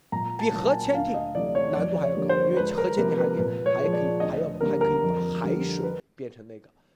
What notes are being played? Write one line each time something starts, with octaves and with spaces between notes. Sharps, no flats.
A#2 A#5
A5
F#3 A#3
G#5
D2 F5
D#5
C3 E3 A3 D5
C#5
F2 D5
C#5
D3 G3 A#3
C5
C#2 B4
A#4
C3 F3 A#3 B4
B4
A#2 B4
C#5
F3 G#3
D5
D2 D#5
D3 G3 A#3 A#4
A#4
F2
D3 G3
B4